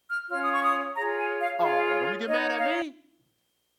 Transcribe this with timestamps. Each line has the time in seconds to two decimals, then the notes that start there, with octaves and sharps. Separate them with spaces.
0.08 F6
0.30 C#4 F4 C#5 F6
0.41 D#6
0.51 C#6
0.62 D#6
0.95 F4 G#4 C#5 A#5
1.17 G#5
1.40 F5
1.60 F4 G#4 C#5 F5
2.25 D#4 C#5 D#5
2.58 F5